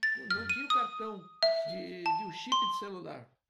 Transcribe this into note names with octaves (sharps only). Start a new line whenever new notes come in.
A6
F6
D#7
D#6
E5
A5
C6